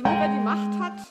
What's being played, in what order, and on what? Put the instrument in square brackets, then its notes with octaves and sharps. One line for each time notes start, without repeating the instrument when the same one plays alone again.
[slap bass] G#3 [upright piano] G5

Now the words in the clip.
nur wer die Macht hat,